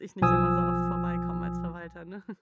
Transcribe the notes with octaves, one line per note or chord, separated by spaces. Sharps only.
B1 F3 G#5 D#6 E6